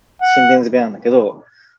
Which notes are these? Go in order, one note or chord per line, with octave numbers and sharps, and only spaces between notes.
F#5